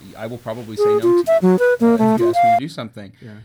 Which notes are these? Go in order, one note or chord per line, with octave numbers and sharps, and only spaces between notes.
G#4
F4
E5
F#3
B4
A#3
A3
F4
F5